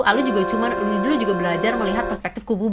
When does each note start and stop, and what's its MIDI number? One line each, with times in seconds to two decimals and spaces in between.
0.11 2.13 55
0.11 2.13 65
0.11 2.13 66
0.11 2.13 72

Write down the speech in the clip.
A lu juga cuman dulu juga belajar melihat perspektif kubu